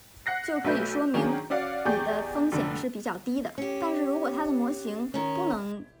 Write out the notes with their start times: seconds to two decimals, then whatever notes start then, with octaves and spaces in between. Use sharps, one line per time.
0.26 F#5 F#6 A#6 C7
0.64 B1 A3 B4 G6
1.14 D#3 F#3 C#4 D4 G#4
1.50 C#4 F#4 D5 F5 F#5
1.85 E2 G4 G#4 D5 C#6 G6
2.52 F1 D3 D4
3.58 C#4 G4
5.14 D#3 C#4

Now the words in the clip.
就可以说明你的风险是比较低的。但是如果它的模型不能